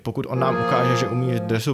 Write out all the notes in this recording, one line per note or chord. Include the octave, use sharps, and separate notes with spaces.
F3 A#3 G#4
F3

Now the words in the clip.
Pokud on nám ukáže, že umí v dresu